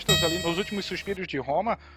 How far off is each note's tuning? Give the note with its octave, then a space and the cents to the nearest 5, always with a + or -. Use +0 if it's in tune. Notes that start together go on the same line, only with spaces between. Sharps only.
D#5 +35